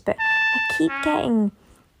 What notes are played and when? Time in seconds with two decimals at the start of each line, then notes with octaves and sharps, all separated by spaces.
0.20 A5
0.89 C#4